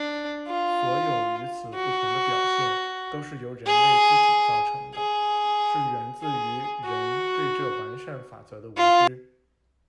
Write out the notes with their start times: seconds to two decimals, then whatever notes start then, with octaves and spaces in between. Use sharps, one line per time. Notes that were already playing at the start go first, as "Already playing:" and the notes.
Already playing: D4
0.48 F4
1.75 F#4
3.66 G#4
4.95 G#4
6.22 G#4
6.85 F#4
8.77 F4